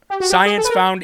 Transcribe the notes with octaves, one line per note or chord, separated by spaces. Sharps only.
G4
F#4
G4
G#4
A4
B4
A#4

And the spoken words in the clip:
Science Found